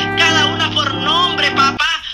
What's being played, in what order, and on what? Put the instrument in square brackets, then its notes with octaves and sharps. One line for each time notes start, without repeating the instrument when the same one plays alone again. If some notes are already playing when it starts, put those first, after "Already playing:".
Already playing: [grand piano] G#2 F3 B3 [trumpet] G4
[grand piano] G#2 F3 B3
[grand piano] G#2 F3 B3 [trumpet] G4
[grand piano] G#2 F3 B3